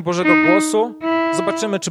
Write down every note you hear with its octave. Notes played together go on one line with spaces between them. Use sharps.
D#4
E4